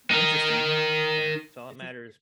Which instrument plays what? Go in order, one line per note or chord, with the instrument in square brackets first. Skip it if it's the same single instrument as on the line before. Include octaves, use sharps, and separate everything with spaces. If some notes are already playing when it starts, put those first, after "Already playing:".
[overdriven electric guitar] D#4 A#4